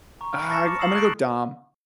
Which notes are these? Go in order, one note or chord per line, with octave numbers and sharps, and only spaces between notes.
A#5 C#6
B5 F6
A5 C#6 A6 A#6 C#7 E7
D6 C#7
D#6 E6 A#6 C7 E7 F#7
C#6 F#6 G6 A6 A#6 D7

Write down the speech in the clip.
Uh, I'm gonna go Dom.